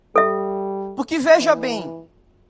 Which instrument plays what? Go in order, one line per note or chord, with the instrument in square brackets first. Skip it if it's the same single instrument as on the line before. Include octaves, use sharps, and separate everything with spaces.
[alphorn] G3 [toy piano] A4 E5
[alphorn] E3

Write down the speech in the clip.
Porque veja bem,